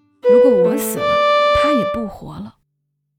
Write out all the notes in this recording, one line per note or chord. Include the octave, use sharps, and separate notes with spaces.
B4
A3
D5